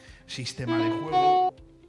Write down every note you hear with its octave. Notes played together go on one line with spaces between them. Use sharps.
E4
F#4